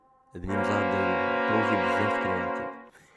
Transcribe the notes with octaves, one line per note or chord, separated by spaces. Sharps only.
A#3 C#4 F#4 B4 C5